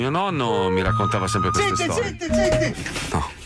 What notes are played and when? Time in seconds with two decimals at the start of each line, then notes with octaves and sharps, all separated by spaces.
0.45 A#4
0.86 A2 D#6
2.29 D#1 A#3 D#5
2.50 B2 F4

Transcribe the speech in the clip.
Mio nonno mi raccontava sempre queste Senti, storie. senti, senti.